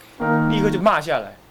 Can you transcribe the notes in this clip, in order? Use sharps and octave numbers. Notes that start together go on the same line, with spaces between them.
D#3 A#3 D#4 A#4